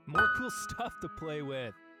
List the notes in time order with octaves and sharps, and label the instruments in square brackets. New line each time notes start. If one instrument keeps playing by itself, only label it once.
[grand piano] D#6 F#6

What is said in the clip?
More cool stuff to play with.